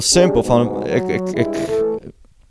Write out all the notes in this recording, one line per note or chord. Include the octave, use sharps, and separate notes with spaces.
G3 G#3 C#4 D4 G4 G#4
G#2 B2
F#3
G2 G3 G#3 E4
E3 A3 A4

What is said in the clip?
simpel van ik, ik, ik